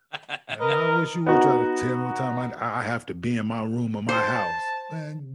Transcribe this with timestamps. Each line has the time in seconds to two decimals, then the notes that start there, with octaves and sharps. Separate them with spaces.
0.60 A#4 B4 D#5
1.26 B3 D#4 F#4
4.09 C5 A5